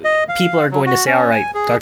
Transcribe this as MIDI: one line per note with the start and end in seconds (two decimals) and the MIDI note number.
0.05 0.24 75
0.29 0.66 77
0.71 0.82 54
0.86 1.05 66
1.06 1.30 61
1.31 1.51 80
1.55 1.77 68